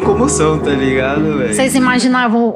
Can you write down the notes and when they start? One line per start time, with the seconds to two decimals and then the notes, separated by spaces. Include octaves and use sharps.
0.01 D#2 C#3 G#3 B3 F#4
0.59 D#2 C#3 G#3 B3 F#4
1.16 G#1 G#2 D#3
1.78 D#3